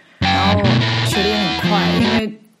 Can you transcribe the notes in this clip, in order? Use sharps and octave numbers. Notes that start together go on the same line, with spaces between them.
F#2 G5
B2 A3
A#2 E4
E4 F#5
F3 C4
A#3 F#4